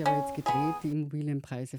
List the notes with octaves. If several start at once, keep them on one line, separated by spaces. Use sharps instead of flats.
C#4
B3 G#4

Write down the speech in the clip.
aber jetzt gedreht, die Immobilienpreise